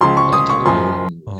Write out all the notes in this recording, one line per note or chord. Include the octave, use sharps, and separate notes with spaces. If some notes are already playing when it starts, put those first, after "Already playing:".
C#2 C#3 F3 C6
C#6
D#6
C#6
F#1 F#2 F3 C6